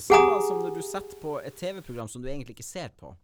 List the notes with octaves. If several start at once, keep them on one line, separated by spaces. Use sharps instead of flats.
G4 G#4 F#5 G#5 A#5 D#6